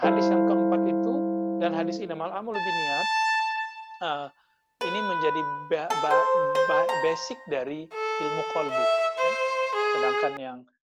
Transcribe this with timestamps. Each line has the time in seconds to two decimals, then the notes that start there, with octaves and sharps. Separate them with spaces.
0.02 G3 E4 A4 C5 F5
2.55 A5
4.81 B4
5.90 A4
6.11 C5
6.55 C5
6.89 A#5
7.94 A4
8.71 E5
9.18 C5
9.75 G#4